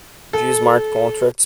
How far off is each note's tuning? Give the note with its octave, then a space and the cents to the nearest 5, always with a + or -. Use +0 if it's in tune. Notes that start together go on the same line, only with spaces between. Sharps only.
A4 -25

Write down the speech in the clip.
de smart contracts